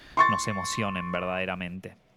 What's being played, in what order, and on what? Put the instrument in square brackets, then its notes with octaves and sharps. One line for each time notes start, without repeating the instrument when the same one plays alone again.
[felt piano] C6 C#6 A6